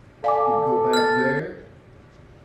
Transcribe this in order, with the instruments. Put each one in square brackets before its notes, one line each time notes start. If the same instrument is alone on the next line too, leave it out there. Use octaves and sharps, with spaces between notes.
[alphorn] A4 [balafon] D5 [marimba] F5 G#5 D6
[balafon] B3 [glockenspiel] F6 A6